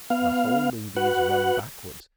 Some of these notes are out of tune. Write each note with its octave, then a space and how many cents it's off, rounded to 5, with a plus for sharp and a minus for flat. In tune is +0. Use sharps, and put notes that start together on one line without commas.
B3 +10 F5 +0
F#4 +0 B4 +5 F#5 +0